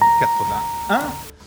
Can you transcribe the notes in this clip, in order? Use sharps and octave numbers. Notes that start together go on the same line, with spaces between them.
A#5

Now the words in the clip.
81,